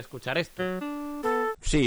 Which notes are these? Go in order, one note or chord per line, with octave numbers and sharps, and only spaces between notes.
F#3
D4
B3 A4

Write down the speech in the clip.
escuchar esto. Sí,